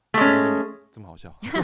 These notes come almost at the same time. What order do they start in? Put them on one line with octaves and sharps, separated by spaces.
A3 G#3 C#4